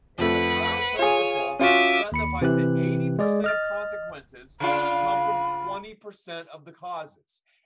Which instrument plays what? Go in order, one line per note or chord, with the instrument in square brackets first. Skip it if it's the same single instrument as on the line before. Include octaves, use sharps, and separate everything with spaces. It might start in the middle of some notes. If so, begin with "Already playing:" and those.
[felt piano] F2 A3 [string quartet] B4 F#5
[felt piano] F4 G#4 [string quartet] C#5 G#5
[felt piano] C#4 F4 F#4 [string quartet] E5 D6 D#6
[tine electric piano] D#2 B5 C#7
C3 E3 C4 G4 F#6
G#3 G#4 D5
D#5 F6 A6
[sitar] C#3 D4 F4 [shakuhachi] B5